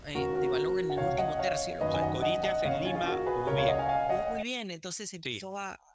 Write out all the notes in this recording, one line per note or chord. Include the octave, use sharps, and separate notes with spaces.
D#2 C#3 F#4 A#4
F#4 A#4
F#5
C#2 C#3 C#5 F5
D#5 F#5
C#5 F5
F#2 D#3 B4 D#5
G#5
D#5 F#5
D#5 F#5
D#5 F#5
D#2 C#3 C#5 F5
C#4 F4
F4 G#4
F#4 A#4
G#4 B4
C#2 C#3 A#4 C#5
C#5 F5
D#5 F#5
F5 G#5
F5 G#5
D#5 F#5